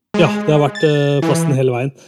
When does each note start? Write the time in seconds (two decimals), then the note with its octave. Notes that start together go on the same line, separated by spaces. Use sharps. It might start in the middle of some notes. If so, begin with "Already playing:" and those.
0.14 G#3
0.75 A6
1.22 E3